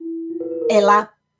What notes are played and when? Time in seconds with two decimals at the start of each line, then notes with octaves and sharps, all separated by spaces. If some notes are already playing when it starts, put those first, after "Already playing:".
Already playing: E4
0.30 F4
0.40 B4
0.51 B4
0.62 A#4
0.77 A#4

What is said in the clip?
ela